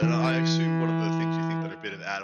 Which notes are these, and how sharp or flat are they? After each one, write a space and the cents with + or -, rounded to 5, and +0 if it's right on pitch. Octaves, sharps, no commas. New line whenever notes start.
E3 -10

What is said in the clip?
and i assume one of the things you think that are a bit of out